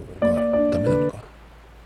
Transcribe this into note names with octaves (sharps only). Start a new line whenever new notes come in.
A#3 D5
D5
D4 D5
D3 B4